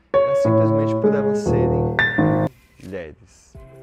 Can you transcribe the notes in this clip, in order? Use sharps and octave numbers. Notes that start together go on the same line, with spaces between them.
C#5
A2
G#3
D#1
A6
G#1